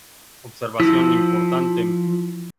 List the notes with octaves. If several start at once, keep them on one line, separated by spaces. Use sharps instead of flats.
F3 E4 E6